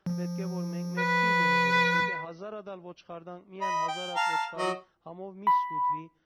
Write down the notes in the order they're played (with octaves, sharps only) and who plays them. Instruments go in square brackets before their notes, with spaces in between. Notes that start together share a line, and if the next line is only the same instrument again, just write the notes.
[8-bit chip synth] F3
[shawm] B4
[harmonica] D#5 B5
G5
F5 A5 A#5
F#3 D#5
[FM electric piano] B5